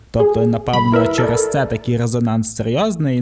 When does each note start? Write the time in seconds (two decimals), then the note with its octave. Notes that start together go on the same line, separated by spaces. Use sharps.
0.20 G#4
0.73 G1 B5
0.92 E4 A#4 B4 E5
1.18 A4 A#4 D5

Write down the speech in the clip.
Тобто, напевно, через це такий резонанс серйозний.